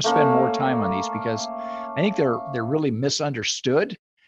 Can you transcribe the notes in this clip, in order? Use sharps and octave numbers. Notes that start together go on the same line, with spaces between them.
A3 A#3 C#4